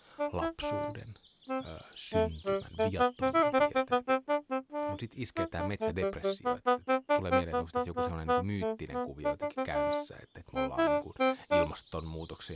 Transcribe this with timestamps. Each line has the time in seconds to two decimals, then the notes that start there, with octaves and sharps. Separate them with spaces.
0.19 D4
0.41 E4
0.62 D4
1.49 C4
2.14 A3
2.46 G3
2.79 A3
3.00 B3
3.22 C4
3.34 E4
3.43 D4
3.53 C4
3.60 D4
3.75 C4
3.92 B3
4.08 C4
4.29 D4
4.51 C4
4.72 D4
5.37 E4
5.59 D4
5.81 A3
6.01 G3
6.24 G3
6.45 B3
6.67 B3
6.89 C4
7.10 D4
7.31 C4
7.53 B3
7.75 B3
7.96 B3
8.28 B3
8.61 A3
8.93 B3
9.25 D4
9.42 D4
9.57 C4
9.74 D4
10.55 C4
10.78 E4
10.87 D4
11.20 C4
11.51 D4